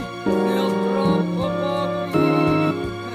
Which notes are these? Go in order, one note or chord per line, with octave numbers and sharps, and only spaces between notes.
G3 D#4 F#4 A#4 C#5
F3 D#4
D5
D#3 C#4 D#4 F4 G#4 E6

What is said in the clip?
ne ho troppo pochi,